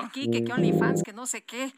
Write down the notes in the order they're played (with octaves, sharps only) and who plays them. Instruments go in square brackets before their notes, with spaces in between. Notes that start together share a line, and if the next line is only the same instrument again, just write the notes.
[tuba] A#2
[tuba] G#1 [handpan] E3 G3 F4